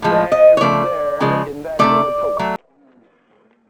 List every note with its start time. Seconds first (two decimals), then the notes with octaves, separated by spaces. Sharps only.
0.02 A2 F3 G#3
0.32 D#5
0.57 C#5
0.61 C#3 F3 A3 D5
1.20 C#3 F3 G#3
1.79 C3 F3 A3 D5
2.39 F#3 A3